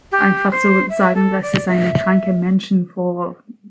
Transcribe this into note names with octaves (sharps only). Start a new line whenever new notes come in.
G4
C5
E5
A4
D5
E5